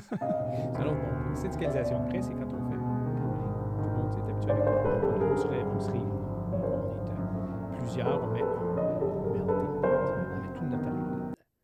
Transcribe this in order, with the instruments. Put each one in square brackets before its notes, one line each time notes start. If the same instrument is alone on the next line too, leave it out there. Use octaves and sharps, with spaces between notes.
[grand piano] C3 [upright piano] D#5 F5
[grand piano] E1
D#3
D2
C3
E1
D#3
D2
[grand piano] C#4 [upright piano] D5 E5
[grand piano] B2
B2
G#3
C#4
B2
B2
G#3
D#3
G#1
G#3
G#2
D#3
G#1
G#3
G#2
[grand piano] D3 [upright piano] C5 D5
[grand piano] G#1 [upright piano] A#4 C5
[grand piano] G3 [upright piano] A4 B4
[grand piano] F#2 [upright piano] G4 A4
[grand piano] D3 [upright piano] G#4 A#4
[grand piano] G#1
G3
F#2
D3
G#1
F3
F#2
[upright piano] C#5
[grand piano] D3 [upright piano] A#4 C5
[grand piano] G#1
F3
F#2
A3
A#2
C4
F3
[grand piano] A3 [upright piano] A4 B4
[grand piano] A#2
[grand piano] C4 [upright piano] A4 B4
[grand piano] F3
[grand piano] D3 [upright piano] C#5 D#5
[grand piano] F#1
[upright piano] G4 A4
[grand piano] F#3
[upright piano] G#4 A#4
[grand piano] F#2
[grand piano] D3 [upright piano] A4 B4
[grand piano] F#1
[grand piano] F#3 [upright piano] A#4 C5
[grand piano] F#2
F#3
C3
B3
D#3
F#3
C3